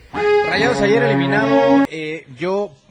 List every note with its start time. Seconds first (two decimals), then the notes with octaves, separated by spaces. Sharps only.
0.18 G#4
0.60 C#3
0.94 C#3
1.41 C#4